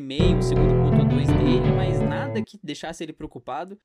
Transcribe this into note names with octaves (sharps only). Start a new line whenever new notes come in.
E1 F#3
E1
D3 A3
B3
E1 D4
B3
A2 D3
A2